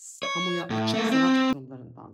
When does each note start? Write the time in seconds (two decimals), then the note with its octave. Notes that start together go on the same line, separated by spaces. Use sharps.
0.23 C#5
0.70 A2
0.94 A3 A#3
1.11 C4